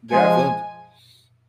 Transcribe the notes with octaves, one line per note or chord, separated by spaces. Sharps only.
F3 G#3 G#5